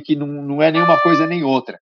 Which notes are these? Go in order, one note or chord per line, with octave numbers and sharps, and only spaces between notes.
D5